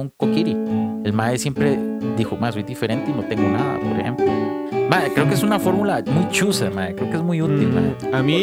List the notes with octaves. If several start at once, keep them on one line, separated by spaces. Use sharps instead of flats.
B2 A3 C#4
A2 E3
B2
A2 E3 A3 C#4
B2 A3 C#4
B3 D4
B2
A2 E3 C#4 E4
D4 F#4
C#4 E4
A2 E3 D4 F#4
D4 F#4
A2 E3
G4
A2 E3 D4 F#4
B2 E4 G4
D4 F#4
B2 C#4 E4
A2 E3
A2 E3 B3 D4
G3
B2 G3
A2 E3
B2 G3
F#3 A3
F#3 A3
B2
E4 G4
D4 F#4